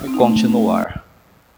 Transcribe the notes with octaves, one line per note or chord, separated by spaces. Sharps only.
C4
D#4
A3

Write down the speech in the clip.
e continuar.